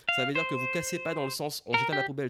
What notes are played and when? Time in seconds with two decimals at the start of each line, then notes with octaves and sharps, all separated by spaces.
0.09 F5
0.35 C5
1.74 A#4
1.92 G4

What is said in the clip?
Ça veut dire que vous cassez pas dans le sens, on jette à la poubelle